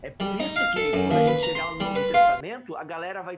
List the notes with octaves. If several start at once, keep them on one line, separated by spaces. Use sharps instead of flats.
G3
D#4
F5
A4
F#2
D#2
B4
A#5
C6
G3
B4
F4